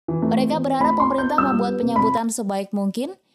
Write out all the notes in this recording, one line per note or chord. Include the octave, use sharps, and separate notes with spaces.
E3
A3
C4
E3
C4
A3 B5
C4 C6
C4
G6
C4
G3 E6
G3
B3
C3
C3 B5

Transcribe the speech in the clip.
Mereka berharap pemerintah membuat penyambutan sebaik mungkin–